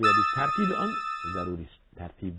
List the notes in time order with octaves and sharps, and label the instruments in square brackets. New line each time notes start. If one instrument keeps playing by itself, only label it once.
[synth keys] D#6 E6 A6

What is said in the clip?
یا بیش ترتیب آن ضروری است. ترتیب